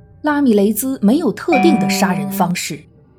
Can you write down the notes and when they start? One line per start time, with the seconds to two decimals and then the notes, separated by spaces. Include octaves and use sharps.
1.52 G3 F#5 D7 D#7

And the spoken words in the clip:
拉米雷兹没有特定的杀人方式，